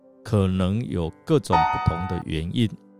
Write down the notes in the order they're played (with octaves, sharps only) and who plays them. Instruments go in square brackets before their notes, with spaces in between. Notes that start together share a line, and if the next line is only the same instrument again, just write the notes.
[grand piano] F#5 A5 A#5 D#6